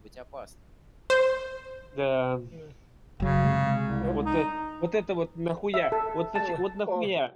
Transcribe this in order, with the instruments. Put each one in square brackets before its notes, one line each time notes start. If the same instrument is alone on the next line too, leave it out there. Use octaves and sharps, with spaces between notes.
[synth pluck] C5
[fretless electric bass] F#1 F#3 [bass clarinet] C#3
[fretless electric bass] C3 G#3
[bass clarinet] C2
D#4
[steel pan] E5
A4
A5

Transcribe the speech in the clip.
быть опасно. Да. Вот э, вот это вот нахуя, вот, вот нахуя.